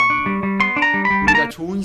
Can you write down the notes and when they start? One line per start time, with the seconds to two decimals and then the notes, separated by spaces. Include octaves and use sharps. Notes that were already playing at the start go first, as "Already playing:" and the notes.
Already playing: C#6
0.10 D4
0.26 G3
0.43 G3
0.60 B3 C6
0.76 D4
0.82 A#5
0.94 G3
1.05 B5
1.10 G3
1.27 A#3 A5
1.35 A#5